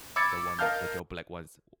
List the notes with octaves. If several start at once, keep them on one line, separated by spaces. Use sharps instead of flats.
B5 D6 E6 G#6 A6 C#7
A#4 D#5 F5 A5 F6 G6